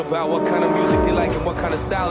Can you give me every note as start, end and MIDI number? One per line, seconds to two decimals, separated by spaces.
0.23 1.41 54
0.23 1.41 55
0.23 1.41 57
0.23 1.41 63